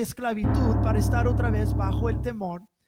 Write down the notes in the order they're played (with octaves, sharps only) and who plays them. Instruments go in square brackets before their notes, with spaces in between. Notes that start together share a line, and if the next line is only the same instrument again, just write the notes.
[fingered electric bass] C2 G#2 C3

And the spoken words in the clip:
esclavitud para estar otra vez bajo el temor,